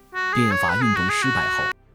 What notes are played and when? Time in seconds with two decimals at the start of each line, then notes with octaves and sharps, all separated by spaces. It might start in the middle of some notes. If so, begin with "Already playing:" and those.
0.15 F#4
0.33 G#4
0.51 C#5
0.69 B4
0.82 G#4
0.96 F#4
1.09 G#4
1.22 F#4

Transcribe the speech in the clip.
变法运动失败后，